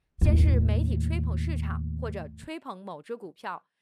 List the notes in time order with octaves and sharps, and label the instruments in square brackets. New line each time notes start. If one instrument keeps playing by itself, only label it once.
[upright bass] D#2 A2